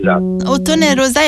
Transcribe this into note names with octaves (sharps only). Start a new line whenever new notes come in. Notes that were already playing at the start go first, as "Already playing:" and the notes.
F#3
G3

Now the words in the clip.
Esatto. Ottone Rosai